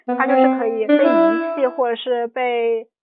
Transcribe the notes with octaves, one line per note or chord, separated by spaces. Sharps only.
B3
C4
D4
E4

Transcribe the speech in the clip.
它就是可以被遗弃，或者是被